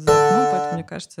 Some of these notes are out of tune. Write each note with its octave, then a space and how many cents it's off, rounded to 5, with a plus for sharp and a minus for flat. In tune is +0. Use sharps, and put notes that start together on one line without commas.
D3 +0 A4 +0